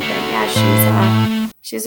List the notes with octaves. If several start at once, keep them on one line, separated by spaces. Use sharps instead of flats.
A3 F#4
A2 C5 B5
A3